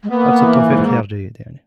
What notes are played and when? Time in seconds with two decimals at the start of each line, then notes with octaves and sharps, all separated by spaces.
0.03 G#3
0.10 A#3 B3
0.39 E3
0.66 G#2